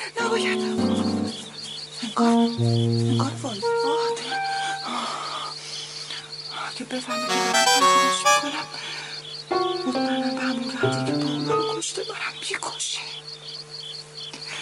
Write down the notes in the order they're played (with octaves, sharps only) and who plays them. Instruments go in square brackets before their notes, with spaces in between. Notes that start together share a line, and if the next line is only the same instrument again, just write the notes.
[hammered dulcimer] B2 A3 C6
[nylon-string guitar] G2 A#3 C4
[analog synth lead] A#3
A#2
A#4
G5
[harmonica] D#5
F#3 A#3 F#4
E5 G5 A5
B4 G5
F#3 C#5 C#6
D5 G#5 D6
[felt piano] F4 F#4 C#6
C4
C3 F6
D3
A4 D#6